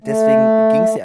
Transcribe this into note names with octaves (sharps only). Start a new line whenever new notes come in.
A3